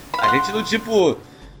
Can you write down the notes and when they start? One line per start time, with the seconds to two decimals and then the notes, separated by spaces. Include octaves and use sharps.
0.14 B5
0.18 F5
0.23 C6
0.28 F#5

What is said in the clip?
A gente não, tipo.